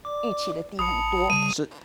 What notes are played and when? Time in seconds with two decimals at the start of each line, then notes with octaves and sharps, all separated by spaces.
0.05 D5 D6
0.79 A1 A5 B5 D#6 C#7
1.30 C#3 G3 D#7